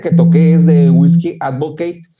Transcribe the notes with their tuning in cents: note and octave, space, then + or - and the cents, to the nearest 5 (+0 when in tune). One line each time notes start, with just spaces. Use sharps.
E3 +45